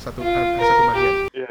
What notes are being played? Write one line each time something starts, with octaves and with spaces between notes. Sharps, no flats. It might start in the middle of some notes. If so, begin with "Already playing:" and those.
F4
A#4
G4